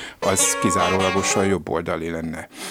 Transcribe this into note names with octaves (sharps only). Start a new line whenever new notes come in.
A4 B4
C#4 A#4
F#3 G#3 A#3
A#3 F#4
G2 E3 F#3
G#4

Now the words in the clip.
az kizárólagosan jobboldali lenne.